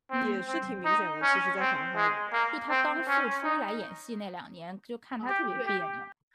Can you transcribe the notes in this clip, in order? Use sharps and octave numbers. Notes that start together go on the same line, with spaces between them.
C4
C4
D#4
C#4
C4
G#3
A#3
C4
C#4
D#4
G4
G4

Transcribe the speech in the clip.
也是挺明显的。其实，在《繁花》里面，就他刚复出来演戏那两年，就看他特别别扭。